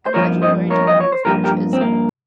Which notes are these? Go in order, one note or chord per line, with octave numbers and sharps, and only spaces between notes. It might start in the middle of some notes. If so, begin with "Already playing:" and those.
C5
G2 F3 A#3 A#4 C#5
C5 D#5
A#4 C#5
D#5
C#5
C5
G2 F3 A#3 G4 A#4
G4 A#4
C4
A#3